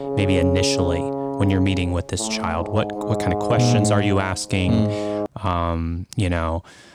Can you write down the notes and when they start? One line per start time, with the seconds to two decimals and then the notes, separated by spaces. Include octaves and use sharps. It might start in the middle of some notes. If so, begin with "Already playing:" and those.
Already playing: C#3
2.18 A2
2.57 G#2
2.95 G#2
4.50 G#2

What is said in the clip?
Maybe initially when you're meeting with this child, what what kind of questions are you asking? Um, you know,